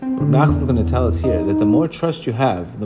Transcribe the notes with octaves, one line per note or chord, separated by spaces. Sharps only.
C4
D3
E2
D#4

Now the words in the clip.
But Nachman is going to tell us here that the more trust you have, the